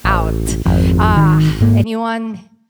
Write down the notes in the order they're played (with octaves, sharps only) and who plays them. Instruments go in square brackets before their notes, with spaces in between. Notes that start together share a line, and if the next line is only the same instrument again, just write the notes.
[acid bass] A1
[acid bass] G#1 [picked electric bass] F2
[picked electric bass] D#3
G#2 A#3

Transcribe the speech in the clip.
out. Uh, anyone